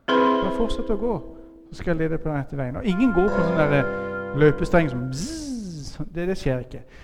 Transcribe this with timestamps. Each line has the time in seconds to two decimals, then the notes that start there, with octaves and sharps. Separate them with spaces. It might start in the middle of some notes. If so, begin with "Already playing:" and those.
0.08 C4 E4 G#4 B4 C5
2.88 F4
3.28 G2 C3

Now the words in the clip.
Bare fortsett å gå, så skal jeg lede på den rette veien. Og ingen går på en sånn eh, løpestreng som bzzz, det, det skjer ikke.